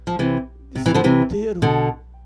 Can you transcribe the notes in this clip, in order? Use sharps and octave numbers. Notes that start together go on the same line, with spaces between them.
F3
C3 E3
C3
C3 E3
D3 F3
C3 E3
B2 D3